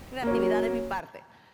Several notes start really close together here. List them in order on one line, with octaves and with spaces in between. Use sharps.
A#3 C#4 F#3